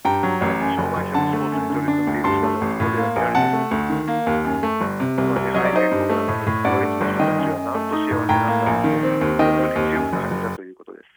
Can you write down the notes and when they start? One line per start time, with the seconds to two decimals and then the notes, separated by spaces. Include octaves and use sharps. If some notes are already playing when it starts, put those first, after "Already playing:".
0.05 G2 G5 A#5
0.23 F#3
0.41 A1
0.60 F#2
0.78 F#1
0.97 F#1
1.14 D3 F#5 A5
1.33 A3
1.52 F#2
1.70 D3
1.88 D4
2.07 D2
2.24 G2 A5 C6
2.43 A3
2.61 A1
2.80 A2
2.98 A#3
3.16 A#1
3.35 C3 F#5 A5
3.53 A3
3.71 D2
3.90 D#3
4.08 A#3
4.27 D#2
4.45 F#2
4.63 A3
4.81 G1
5.00 C3
5.18 C2
5.36 C2
5.54 F#3 D#5
5.65 D5
5.73 D#4 C5 D#5
5.91 G2
6.09 A3
6.28 A2
6.47 A2
6.65 G2 D5 F#5
6.83 A3
7.01 G1
7.19 D#3 D#5 G5
7.37 F#2
7.56 F#2
7.74 A3
7.93 D#4
8.11 A2
8.29 A2 G5 A#5
8.48 A#3
8.66 A#1
8.84 D#3
9.03 C4
9.21 D#2
9.39 D#3 D#5 G5
9.57 C4
9.76 D#2
9.94 F#2
10.13 F#1
10.31 F#1